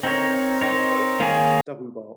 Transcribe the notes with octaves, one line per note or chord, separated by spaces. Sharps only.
C4 D#4 A#4 C#5
C4 D#4 A#4 C#5
D#3 A#3 D#4 G#4 C#5